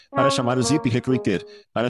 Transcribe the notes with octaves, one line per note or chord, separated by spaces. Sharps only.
C#4
A#3
G#3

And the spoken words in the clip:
para chamar o Zip Recruiter, para